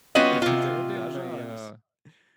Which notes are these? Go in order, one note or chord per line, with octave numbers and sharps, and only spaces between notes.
G3 B3 C#4 F4 F#4 D#5
C3 F4